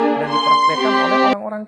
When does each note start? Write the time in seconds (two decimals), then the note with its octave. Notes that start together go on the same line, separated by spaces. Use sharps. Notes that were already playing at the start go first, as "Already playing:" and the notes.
Already playing: A#3 D4 G#4
0.29 C6
0.78 C4 G4